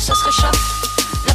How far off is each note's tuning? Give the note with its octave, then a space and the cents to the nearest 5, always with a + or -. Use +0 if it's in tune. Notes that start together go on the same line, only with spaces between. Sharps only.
D#6 -20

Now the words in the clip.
ça se réchauffe. La